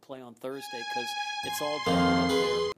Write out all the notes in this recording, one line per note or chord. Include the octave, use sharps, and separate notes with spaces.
G#5
G#5 C6
F2 D#3 A#3
G#4 B4